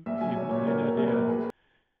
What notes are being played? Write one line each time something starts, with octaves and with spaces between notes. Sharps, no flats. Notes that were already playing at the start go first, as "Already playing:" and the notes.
A#1 E5
F#3 G#5
A#1 C#5
A#2 C#5
A#2 A#4
A#1 A#4
A#1
B4
A#1
G#4